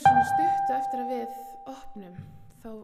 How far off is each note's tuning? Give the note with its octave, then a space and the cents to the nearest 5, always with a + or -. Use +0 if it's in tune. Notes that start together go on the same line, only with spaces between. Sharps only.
G5 +15